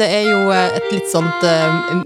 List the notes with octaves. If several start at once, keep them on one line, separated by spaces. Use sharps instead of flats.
F5
A#4
G4
F4
F4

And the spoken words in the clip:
Det er jo eh, et litt sånt uh,